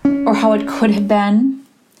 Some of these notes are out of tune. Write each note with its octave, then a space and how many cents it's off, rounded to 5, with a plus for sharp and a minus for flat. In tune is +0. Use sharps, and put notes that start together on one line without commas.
C#4 +20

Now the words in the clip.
or how it could have been.